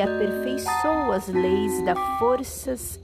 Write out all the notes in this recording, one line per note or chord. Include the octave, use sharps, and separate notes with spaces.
A3 F#4 D5 D#5 G6
F#5 A5 A#5 D#6 A6 C7
C4 D#4 F#4 A5 B6
G5 D6 B6